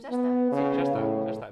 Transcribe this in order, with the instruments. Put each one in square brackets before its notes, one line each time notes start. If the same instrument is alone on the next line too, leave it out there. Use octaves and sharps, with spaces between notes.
[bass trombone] B3
C#3
A2